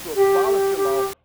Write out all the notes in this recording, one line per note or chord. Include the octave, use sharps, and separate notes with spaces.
G4
G4
G4